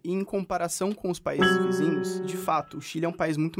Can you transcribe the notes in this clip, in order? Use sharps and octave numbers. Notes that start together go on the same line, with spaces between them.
F#3 G3 F#4 E6 G#6 F#7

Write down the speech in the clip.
E em comparação com os países vizinhos, de fato, o Chile é um país muito